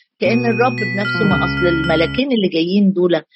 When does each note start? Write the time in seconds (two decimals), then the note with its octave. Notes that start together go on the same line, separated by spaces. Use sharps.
0.25 B2 D#7
0.52 D#7
0.78 B6
1.05 F6
1.14 F3
1.23 D#3
1.31 C#2 C#3 F6
1.57 F6
1.84 F6